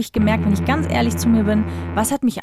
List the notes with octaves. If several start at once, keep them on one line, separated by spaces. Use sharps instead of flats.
F2 E3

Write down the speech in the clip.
ich gemerkt, wenn ich ganz ehrlich zu mir bin, was hat mich